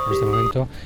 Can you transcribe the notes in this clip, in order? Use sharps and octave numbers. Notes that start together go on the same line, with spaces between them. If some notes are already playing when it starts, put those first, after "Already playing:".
Already playing: C5 C#6 D#6
G4
D#6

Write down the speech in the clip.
En este momento